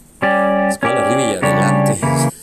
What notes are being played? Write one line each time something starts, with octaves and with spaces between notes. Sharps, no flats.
G3 C#4 G4 D5
C#4 G4 D5
C#3 G3 D4 G4 C#5
C#3 E3 A#3 E4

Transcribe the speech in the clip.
Pues cuál arriba y adelante.